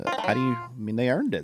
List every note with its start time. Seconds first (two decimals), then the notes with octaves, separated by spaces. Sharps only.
0.07 F4
0.12 C4
0.18 A3
0.24 F#3
0.29 F4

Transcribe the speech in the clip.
how do you? I mean, they earned it.